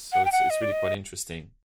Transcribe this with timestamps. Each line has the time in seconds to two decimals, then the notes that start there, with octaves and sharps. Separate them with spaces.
0.12 F#5
0.25 G5
0.32 F#5
0.50 D#5
0.62 D5
0.72 D#5